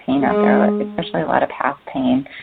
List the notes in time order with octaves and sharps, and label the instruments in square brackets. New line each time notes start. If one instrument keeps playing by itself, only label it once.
[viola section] G#3